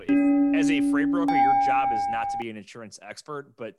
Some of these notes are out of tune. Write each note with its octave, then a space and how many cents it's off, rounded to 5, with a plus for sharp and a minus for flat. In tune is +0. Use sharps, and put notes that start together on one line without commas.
C#4 +40
G5 +40